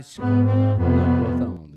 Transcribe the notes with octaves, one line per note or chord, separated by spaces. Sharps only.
G#2 B3
C4
F2 C3 B3